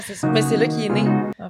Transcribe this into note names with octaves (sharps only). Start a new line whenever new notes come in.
C#3 F#3 A#3 D#4 F#4
D#3 A#3
C#3 G#3 B3 F4 G#4
D#4 F#4